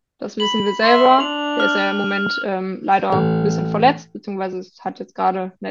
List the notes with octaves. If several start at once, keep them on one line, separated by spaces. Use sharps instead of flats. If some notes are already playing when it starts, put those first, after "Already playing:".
B5 F#7
E5 C6
D4 F7
F6
A1